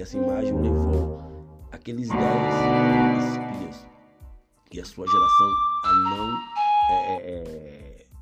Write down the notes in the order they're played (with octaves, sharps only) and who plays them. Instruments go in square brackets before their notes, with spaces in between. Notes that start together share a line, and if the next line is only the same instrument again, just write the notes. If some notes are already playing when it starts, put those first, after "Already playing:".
[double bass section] C4
D#2
[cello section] D2 B2 D#4 D5
[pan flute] D6
E6
A#5
G#5